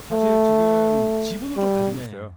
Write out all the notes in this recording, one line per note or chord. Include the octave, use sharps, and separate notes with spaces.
A3
G3